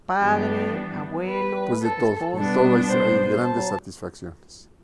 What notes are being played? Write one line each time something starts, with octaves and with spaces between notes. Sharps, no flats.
G2 E3 G3 B3 D4 G4
B4
A4
B2 G3 B3 D4
C5
A5